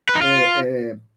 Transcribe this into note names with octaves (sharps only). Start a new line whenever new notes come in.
B4
D#4
F4